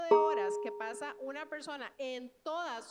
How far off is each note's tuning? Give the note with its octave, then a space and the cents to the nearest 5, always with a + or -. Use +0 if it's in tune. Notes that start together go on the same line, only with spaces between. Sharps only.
G#4 +0 A#5 +0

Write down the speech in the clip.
de horas que pasa una persona en todas